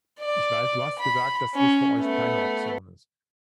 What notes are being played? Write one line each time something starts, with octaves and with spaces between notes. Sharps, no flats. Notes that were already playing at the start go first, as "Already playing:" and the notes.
D5
B5
C#4
A3 B3